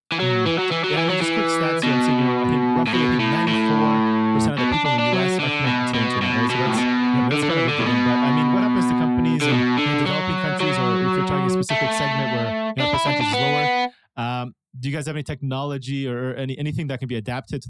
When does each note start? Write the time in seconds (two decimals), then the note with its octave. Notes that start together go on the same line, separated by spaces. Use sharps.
0.12 E3
0.20 F#3
0.47 E3
0.59 F#3
0.72 E3
0.84 F#3
0.97 E3
1.09 F#3
1.21 E3
1.83 B2
2.87 A2
2.94 B2
3.20 A2
3.48 A2
4.58 B2
4.72 D4
4.85 D4
4.99 D4
5.12 F#3
5.40 D3
5.66 B2
5.94 B2
6.22 B2
6.50 B2
6.66 A2
6.77 B2
7.32 D3
7.43 D3
7.50 E3
7.69 D3
7.79 A2
7.86 B2
9.41 D3
9.51 B2
9.78 D3
10.06 F#3
10.60 F#3
11.70 A3
12.80 D4
12.94 E4
13.06 D4
13.21 D4
13.33 B3